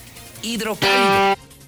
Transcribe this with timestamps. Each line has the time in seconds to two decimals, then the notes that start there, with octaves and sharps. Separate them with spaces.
0.83 G3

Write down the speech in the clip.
Hidrocálido.